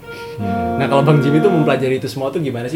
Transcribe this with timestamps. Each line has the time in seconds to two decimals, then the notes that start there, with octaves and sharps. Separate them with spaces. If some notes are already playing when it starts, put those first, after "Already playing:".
0.03 A#4
0.38 F2 A#3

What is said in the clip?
Nah kalau Bang Jimmy tuh mempelajari itu semua tuh gimana sih?